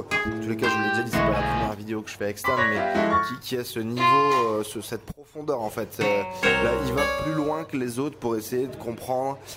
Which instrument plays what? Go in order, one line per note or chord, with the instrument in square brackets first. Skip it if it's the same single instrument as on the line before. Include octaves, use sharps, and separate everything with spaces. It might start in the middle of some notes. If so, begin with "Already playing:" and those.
[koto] G#4
[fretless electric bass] A2
[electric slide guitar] G4 [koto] C5
[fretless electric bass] B1 D3 A3 [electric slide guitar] E3 [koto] G#3 F#4
[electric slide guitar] E2 F3 G#5
[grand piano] B5 C6 D6 B6
C#5 D5 F#6 G#6 A#6
G3 B3 F4 G4 E5
F3 G#3 E4 F#4 A4
C#6 F6 A6
[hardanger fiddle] F4
[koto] F#3
[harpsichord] C2 F#3 [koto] A#4 C5 C#5
[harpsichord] C#4 D5 [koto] C#5